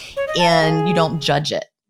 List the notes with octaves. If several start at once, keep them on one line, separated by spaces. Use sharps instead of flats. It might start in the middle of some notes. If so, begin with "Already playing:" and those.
C#5
D#5
A5
F5
G#4